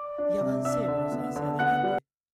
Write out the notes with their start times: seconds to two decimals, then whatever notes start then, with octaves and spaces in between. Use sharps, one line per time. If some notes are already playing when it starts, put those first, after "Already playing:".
Already playing: D5 D6
0.18 D4
0.41 C3
0.65 D4 E5 E6
0.88 D3
1.12 B3
1.36 D3
1.59 B3 F#5 F#6
1.83 G3